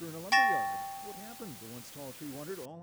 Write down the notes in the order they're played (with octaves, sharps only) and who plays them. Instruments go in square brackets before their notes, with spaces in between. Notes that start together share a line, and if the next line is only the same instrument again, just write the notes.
[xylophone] G5 C#6 A6 A#6 E7